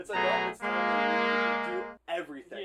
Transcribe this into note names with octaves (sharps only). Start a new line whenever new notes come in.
B2 F#3 A3 G#4 A#5
G#3 A#3